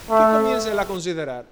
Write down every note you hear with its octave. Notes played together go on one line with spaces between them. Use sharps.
A3